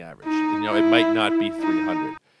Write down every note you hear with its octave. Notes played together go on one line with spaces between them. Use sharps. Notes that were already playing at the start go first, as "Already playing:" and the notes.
D#4
E4
D#4